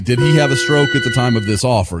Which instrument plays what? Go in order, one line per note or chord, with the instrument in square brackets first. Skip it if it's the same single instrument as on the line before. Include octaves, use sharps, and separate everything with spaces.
[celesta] F4 B4 [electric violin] F#6 B6